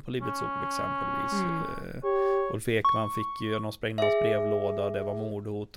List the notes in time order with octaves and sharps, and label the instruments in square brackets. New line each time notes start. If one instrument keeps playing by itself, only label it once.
[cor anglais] C#4
[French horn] G4 [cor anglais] C#5
[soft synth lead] C#6
[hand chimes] G#4 E5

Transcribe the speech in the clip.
på Livets Ord exempelvis. Mm. Uh, Ulf Ekman fick ju, de sprängde hans brevlåda, det var mordhot